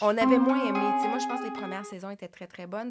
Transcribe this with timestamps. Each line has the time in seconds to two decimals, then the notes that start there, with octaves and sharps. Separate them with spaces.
0.21 C4 C5
0.49 C#4
0.75 G#4
1.03 G#4
1.29 G#4
1.56 G#4